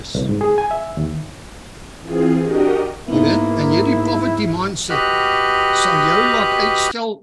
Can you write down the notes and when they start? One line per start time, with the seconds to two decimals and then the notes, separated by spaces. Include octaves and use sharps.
0.15 C2
0.29 G#2
0.41 G#4
0.58 G#5
0.71 E5
0.97 D#2
2.00 E3 C4 F4 G#4
2.43 D4 F#4 G4 A#4 D#5
3.08 G#2 A#3 B3 D#4 E4
4.90 F#4 G4 B4 D#5 F6 F#6